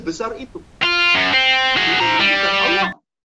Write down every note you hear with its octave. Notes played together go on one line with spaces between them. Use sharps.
F4
F#2
C4
F#4 G#4
C5 A#5
G3